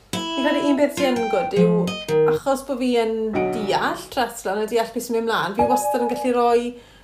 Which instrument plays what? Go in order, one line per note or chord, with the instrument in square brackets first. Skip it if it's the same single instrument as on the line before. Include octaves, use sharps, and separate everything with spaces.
[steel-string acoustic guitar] E4
F4
G5
F3
D#5
D#3
[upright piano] B1 D3 F#3 D#5 F#5 D7
[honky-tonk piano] D5 G#5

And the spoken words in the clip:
fi'n credu un beth sy'n gwrdd yw, achos bod fi yn deall wrestling a deall beth sy'n mynd mlaen, fi wastad yn gallu rhoi